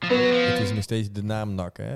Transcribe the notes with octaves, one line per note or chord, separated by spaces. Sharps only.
F3
F#3 B3
F3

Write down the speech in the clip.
Hm? Het is nog steeds de naam NAC, hè?